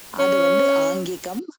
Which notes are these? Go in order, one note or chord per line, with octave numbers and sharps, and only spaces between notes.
C#4